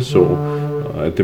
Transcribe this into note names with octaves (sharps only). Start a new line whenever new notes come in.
D3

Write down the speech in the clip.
So. Uh, at the